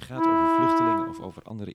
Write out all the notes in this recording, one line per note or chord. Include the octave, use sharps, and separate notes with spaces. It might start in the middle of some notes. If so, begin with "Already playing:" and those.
E4